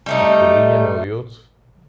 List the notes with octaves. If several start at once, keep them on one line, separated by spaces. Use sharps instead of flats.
G3 A3 D#4